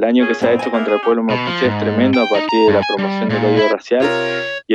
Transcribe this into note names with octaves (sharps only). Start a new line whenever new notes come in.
A#2 C#4 G#4
G2 A#2 B3 C4
D#5 G#5
A#3 B3 E4
G#4
C#4 G4
B2
F3
G#2
G5
D#4
A#5
G2
G#5
G3
A#2
E4
C3 F4 A#4 C#5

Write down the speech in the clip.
daño que se ha hecho contra el pueblo mapuche es tremendo a partir de la promoción del odio racial y